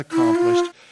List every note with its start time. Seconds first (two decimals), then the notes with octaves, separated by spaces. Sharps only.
0.12 E4
0.35 F4